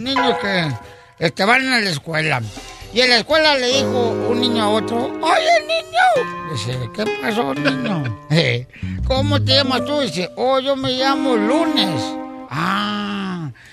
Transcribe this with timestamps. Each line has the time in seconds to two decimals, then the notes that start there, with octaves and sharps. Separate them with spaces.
0.16 B4 F5 G#5 B5
3.71 G#2 G#3 D#4 F#4 G#4
6.16 F3
7.06 G#4
7.56 D3
8.83 F#2
8.99 B1
9.17 G#2
9.51 E5
9.65 B3
9.79 D5
10.98 C4 D#4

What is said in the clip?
niños que este, van a la escuela. Y en la escuela le dijo un niño a otro, ¡Oye, niño! Dice, ¿qué pasó, niño? "Eh, ¿Cómo te llamas tú? Dice, oh, yo me llamo Lunes. Ah,